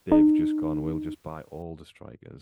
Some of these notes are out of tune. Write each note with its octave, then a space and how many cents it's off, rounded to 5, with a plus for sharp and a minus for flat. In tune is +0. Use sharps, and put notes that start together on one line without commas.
D#4 -25